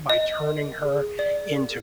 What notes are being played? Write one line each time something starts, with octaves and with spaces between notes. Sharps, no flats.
D#5
A#4
G#4
D5
A#4
G#4